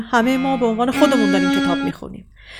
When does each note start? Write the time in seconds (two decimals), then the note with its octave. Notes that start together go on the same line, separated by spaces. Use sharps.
0.20 F3
0.92 C#4